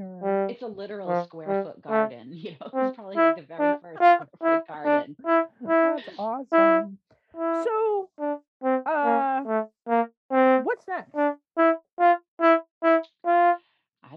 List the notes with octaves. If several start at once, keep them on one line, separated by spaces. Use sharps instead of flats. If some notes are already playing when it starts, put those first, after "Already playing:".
G3
F3
G3
A3
C4
E4
D4
F4
E4
D4
E4
E4
E4
E4
D4
C4
A#3
A3
A#3
C4
D4
E4
F4
E4
E4
F4